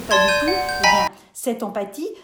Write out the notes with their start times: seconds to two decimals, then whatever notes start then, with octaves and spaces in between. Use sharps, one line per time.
0.11 D5 A5 C6 G#6
0.28 G6 D#7
0.48 F#5
0.69 G6
0.83 D#5 G5 G#5 A#5 B5 B6